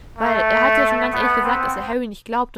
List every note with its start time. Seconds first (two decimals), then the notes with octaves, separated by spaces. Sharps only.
0.18 A3
1.13 B3
1.44 C4